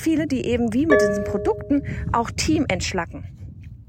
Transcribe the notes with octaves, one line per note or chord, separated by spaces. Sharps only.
G#4 D#5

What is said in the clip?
viele, die eben wie mit diesen Produkten auch Team entschlacken.